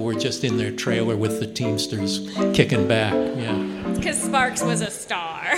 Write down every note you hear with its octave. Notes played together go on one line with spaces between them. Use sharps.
B3 E4 G4 D5
A3 C4 F#4
F#3 A3 D4 F#4 C5
A3 E4 A4 D5
D4 F#4 A4 C5 E5
G3 D4 A4
G3 B3 E4 G4 D5
C4 F#4 A4 D5
B3 D4 A4 C5 E5
G3 D4 F#4
F#3 A3 C4 E4 G4
F#3 A3 E4
E3 A3 E4 B4 D5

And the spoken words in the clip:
were just in their trailer with the Teamsters kicking back. Yeah. Because Sparks was a star.